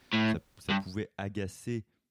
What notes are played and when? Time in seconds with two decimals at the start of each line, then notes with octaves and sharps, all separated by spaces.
0.14 A2
0.70 G2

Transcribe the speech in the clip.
Ça, ça pouvait agacer